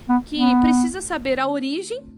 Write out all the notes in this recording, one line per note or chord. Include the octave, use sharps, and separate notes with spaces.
B3
B3